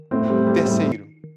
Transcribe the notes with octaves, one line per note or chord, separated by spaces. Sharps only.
A2 C4
G3
G3
A2